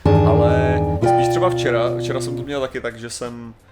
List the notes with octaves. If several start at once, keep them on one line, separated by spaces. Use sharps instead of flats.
E2 G2 D#3 D4 G#4 A5
B2 E4 F4 B4 D5 G5